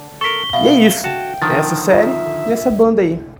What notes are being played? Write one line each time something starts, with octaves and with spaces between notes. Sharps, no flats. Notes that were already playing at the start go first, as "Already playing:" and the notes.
A4 A#4 C#6 B6 G7
B2 E5 F5
F#4 G5 A5
D3 D#3 F3 A6
F4 E5